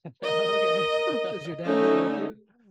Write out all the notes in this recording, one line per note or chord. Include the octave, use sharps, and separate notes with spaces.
A#4 D#5
D3 A3 C#4 D#4